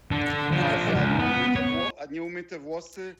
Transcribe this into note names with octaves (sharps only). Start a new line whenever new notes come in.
D3 A4
F3 D4
C#2
B3
C#5